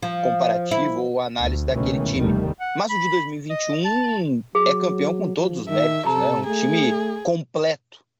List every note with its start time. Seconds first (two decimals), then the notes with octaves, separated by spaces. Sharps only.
0.02 F3
0.71 E4
1.40 D2
1.71 C#2 B2 D#3 E3 A3 C#4
2.15 F1 D#2 B2 D#3 G3 A3
2.61 F#5
2.90 B5
3.50 D#5
3.85 A5
4.55 F#3 G#4
5.37 F3
5.69 D#3 E5
6.06 C3 A4 A#5
6.47 A3 G#4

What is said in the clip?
comparativo ou análise daquele time. Mas o de 2021 é campeão com todos os méritos, né? Um time completo,